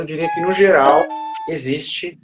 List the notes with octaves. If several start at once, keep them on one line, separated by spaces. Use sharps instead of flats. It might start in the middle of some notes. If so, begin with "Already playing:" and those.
G#5
F6
D#4 C#5 F#5
A5